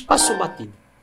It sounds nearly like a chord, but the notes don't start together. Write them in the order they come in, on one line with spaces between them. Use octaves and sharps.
F#5 G5 A#4 C5 A5